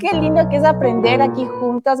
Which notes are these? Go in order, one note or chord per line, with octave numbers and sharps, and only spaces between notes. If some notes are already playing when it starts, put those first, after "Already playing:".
B1
F#4
A#2
B4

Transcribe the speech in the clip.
Qué lindo que es aprender aquí juntas.